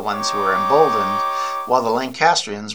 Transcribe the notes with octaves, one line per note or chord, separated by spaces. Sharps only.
D#4 G4 C#5 D6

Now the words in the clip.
ones who were emboldened, while the Lancastrians